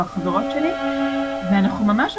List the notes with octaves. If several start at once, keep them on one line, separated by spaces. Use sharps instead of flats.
C#4 E5 G5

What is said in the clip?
החברות שלי, ואנחנו ממש